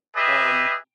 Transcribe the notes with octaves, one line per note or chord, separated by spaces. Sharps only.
G4 G#4 B4 D#5 E5